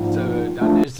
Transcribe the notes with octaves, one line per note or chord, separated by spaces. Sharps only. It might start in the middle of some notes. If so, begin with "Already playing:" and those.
Already playing: A#1 G#2 F3
F3 A3 D4